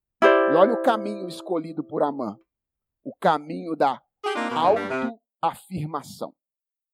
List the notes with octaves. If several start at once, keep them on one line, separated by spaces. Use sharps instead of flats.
E4 G4 C5 D5
G4 G#4
A#3 C4 D4 D#4 F4
B2 A#3
F#2 A#2 D#3
G2 G3
C3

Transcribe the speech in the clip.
E olha o caminho escolhido por Amã o caminho da autoafirmação.